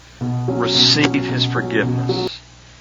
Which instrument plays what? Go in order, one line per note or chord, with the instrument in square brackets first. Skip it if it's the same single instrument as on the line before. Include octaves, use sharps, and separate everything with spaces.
[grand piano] B2
F#3 C#4
B2
F#3 C#4
B2
F#3 C#4
B2
F#3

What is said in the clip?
Receive His forgiveness.